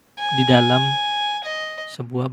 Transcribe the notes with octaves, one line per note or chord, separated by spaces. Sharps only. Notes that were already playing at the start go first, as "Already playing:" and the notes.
G#5
D#5